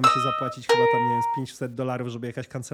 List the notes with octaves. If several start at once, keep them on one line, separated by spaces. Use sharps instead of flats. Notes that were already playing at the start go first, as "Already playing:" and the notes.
D#5 E6
A#4